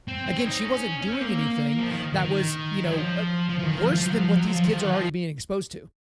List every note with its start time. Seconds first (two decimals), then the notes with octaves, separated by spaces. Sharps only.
0.08 C4
0.26 C4
0.37 C#4
0.46 D#4
0.65 C#4
1.02 C#4
1.12 C4
1.21 A#3
1.78 F3
1.91 D#3
2.14 D#3
2.85 F#3
2.93 F3
3.49 F3
3.59 F3
3.63 D#3
3.78 F3
3.92 F3
4.06 F#3
4.20 F3
4.34 F#3
4.47 F3
4.64 D#3
4.71 F3
4.80 D#3
4.92 F3